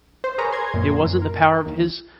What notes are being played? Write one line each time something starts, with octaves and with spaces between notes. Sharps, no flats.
C5
G#4 A#4 B4 C#5 A#5
C6 G#6
F#2 A#2
A#4
D#2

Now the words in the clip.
It wasn't the power of his